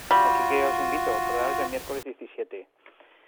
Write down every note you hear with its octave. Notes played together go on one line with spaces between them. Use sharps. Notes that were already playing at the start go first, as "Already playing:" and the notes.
G3 F4 F#4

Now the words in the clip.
así que os invito, acordaros el miércoles 17.